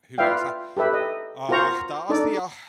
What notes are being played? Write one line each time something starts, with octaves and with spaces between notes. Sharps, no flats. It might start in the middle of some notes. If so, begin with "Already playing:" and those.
F4 B4 D5 E5 F5 G5
G4 A4 B4 E5
D#5
F4 F#4 A#4 C5 A#5 C#6
D4 D#4 A4 D5